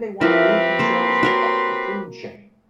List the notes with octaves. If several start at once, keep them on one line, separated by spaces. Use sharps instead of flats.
F3 C4 E4 G4 A#4 B4
A#3 A4 C6
F#4 A#4 C#5